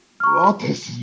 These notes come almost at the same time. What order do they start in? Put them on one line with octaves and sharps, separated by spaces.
F6 C#6 A#5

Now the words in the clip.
No, es